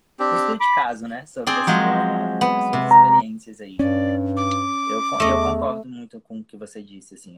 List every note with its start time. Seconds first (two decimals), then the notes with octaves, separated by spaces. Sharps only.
0.19 C4 D4 G4
0.60 B5 D6
1.47 C4 G#4 D5
1.67 F3 F#3 G#3
2.41 B3
2.73 C3
2.91 A#5
3.79 G2 C#4 D5
4.37 D6
5.20 E2 A3 D#5